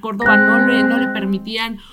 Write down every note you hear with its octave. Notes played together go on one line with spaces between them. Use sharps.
G#3 C4 F#6 A#6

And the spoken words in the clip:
Córdoba no le, no le permitían